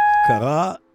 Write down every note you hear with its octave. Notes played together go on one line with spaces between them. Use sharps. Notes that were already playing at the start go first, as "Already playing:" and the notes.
Already playing: G#5